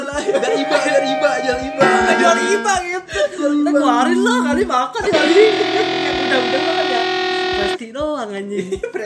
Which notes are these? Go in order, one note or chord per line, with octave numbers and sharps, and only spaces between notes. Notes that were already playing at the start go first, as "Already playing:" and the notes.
D#5 G5
A3 A#3 F#4 G4
D4
B3
E4 F#4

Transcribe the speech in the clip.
Biar iba, biar iba, jual iba. Jual iba gitu. Udah keluarin lah kali makan kali. Ya kan yang udah-udah makan ya Presti doang anjing.